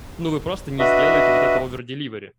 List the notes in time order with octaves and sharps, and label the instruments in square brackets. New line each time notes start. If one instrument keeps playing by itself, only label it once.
[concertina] D4 F#4 B4 D#5 E5